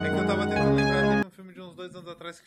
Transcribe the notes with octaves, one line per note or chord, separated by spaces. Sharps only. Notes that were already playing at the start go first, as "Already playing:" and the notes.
Already playing: F#2 D#3 G#3 F#5
F#2 D#3 G#3
C#2 C#3 G#3 G#5
G#5
C#3 G#3